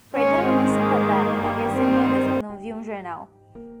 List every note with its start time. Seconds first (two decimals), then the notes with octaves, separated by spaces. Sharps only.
0.14 G#2 D#3 G#3 C#4
0.46 C4
0.78 A#3
1.40 G2 D#3 G3
1.71 C4